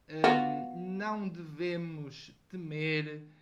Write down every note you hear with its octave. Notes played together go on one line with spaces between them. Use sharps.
B3 F4 F#4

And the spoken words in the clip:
um, não devemos temer.